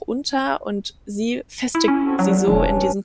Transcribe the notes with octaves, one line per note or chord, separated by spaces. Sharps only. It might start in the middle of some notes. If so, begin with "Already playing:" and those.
E4
C#4
C4 F#4 A4
E2 D3 F#3
E1 G2 C#4 D4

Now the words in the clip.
unter und sie festigt sie so in diesem